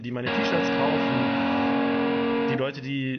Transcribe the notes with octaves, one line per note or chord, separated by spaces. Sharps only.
A#3 C#4